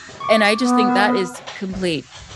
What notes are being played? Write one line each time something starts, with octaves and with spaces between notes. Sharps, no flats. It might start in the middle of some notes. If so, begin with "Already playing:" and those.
C#6 D6
B3
A#4